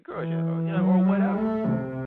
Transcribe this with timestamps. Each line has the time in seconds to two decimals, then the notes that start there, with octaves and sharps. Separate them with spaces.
0.14 E3
0.75 F#3
1.05 G3
1.36 A3
1.67 C3